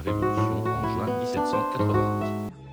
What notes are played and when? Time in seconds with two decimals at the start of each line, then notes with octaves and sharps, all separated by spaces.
0.07 G#2
0.22 F#4
0.37 A2
0.65 F#4
0.83 E4
1.07 B3
1.37 D4
1.53 C5
1.79 G#2
1.94 F#4
2.21 E5